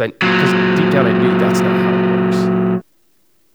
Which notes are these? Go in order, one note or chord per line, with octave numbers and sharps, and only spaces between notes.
A#2 F#3